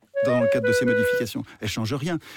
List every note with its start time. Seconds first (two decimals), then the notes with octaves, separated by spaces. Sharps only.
0.16 C#5
0.29 D#5
0.40 C#5
0.63 B4
0.86 B4